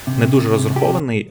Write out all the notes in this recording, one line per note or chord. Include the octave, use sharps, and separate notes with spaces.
C3
C3
C3
C3
C3 G4